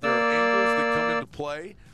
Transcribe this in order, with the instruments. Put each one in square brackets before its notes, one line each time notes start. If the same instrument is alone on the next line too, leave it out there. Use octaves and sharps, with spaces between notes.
[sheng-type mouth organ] A#3 D5 E6